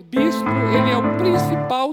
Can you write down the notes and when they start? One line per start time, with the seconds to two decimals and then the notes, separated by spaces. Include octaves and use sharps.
0.16 A3 C4
0.46 A2
0.74 A3 C4
1.04 A2 D4
1.33 D3 D4